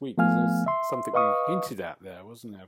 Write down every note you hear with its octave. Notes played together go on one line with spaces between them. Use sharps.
F3 A3 B3 F5 G#5 F6
E5 C6
B4 D#5 F5 C#6 D#6